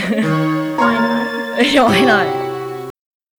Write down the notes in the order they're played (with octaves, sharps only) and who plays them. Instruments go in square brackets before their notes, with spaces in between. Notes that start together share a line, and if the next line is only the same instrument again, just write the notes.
[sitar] D#3 [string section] C#5
[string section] A#3 A6 [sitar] C#5 [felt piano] A#5 C6 F6
[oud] C3 G4 C#5 [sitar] E4 [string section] F#4